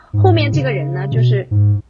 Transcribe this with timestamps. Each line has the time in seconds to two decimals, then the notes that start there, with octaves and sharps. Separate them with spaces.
0.13 G#2
0.34 A2
0.53 C#3
1.12 B2
1.51 G#2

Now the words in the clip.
后面这个人呢，就是